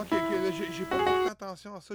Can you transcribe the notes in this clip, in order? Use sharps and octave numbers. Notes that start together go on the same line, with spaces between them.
E4
F#4
G#4
F#4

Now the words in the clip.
Ok, ok, j'ai pas porté attention à ça.